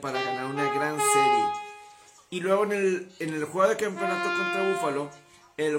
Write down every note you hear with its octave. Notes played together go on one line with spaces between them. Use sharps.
G4
G#4
G#4
F4